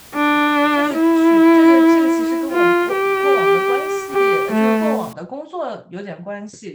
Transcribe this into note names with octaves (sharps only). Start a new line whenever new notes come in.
D4
E4
F4
G4
G4
A3